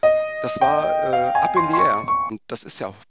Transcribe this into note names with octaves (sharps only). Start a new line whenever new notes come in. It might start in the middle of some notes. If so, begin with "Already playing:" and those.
D#5
G5
F5
G#5
C6
C6
C#6
C#6